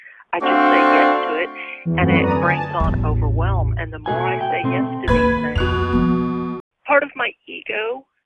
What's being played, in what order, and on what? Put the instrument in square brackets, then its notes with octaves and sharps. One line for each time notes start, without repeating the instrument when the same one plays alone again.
[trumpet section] A3 C4 D4 F#4 F5 C#6
[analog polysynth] E2 E3
F#2 A3 B3 C4 F#4
B4 D5 A#5 D#6
D3 G#5
A5
[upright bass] A1 E2
[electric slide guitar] B2 A3 F#4 G#5
G5
B2 A3 C4
[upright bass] D#3 A#3 [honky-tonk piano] B4 B5 G#6
[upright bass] F2 C4 [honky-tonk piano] B2 F#6 F7
[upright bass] F3 B3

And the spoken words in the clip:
I just say yes to it, and it brings on overwhelm. And the more I say yes to these things, part of my ego